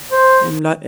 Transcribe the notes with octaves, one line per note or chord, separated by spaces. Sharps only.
C5